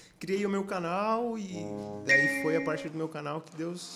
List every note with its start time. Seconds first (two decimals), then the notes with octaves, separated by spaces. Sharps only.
1.52 G#2
2.09 C#4 A#6 C7 D7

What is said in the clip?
Criei o meu canal e daí foi a partir do meu canal que Deus.